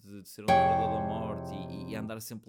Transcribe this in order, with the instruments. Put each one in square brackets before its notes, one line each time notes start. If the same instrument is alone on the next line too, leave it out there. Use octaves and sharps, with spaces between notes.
[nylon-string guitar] F2 C3 E4 G#4 C#5 G5